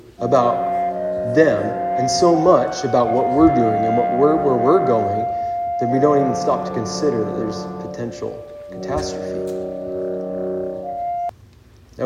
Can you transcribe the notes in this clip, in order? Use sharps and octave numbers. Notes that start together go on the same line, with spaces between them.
F#2 F3 F5
D#5
F5
F#5
F#2 D#3 F#3 F5
F5
F#2 D3 F3
D5
D5
F#2 D#3 F#3
F5